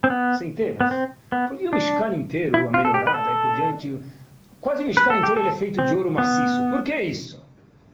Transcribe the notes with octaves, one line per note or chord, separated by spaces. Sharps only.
C4
B3
B3
C4
B3
D4
E4
F4
A4
G4
B4
A4
B4
A4
G4
A4
C4
B3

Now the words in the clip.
Centenas. Por que o Mishkan inteiro, a menorada e por diante, quase o Mishkan inteiro ele é feito de ouro maciço? Por que isso?